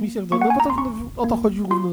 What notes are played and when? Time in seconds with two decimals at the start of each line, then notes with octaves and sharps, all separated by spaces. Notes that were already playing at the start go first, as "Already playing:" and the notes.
Already playing: A#3
0.32 A#3 C#6
0.42 F#5
0.50 G#5
0.60 A#5
0.70 C6
0.78 C#4 C#6
1.24 A#3
1.71 F4 C6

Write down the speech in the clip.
misjach, do, no bo to w, w, o to chodzi w głównym